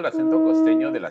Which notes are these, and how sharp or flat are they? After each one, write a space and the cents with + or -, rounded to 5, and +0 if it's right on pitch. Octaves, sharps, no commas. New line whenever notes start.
D#4 +40